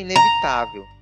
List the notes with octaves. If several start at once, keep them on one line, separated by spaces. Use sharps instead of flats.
A#5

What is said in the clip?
inevitável,